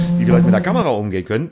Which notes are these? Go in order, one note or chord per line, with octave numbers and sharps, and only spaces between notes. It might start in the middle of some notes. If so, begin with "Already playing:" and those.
Already playing: F3
F3
F#3
F3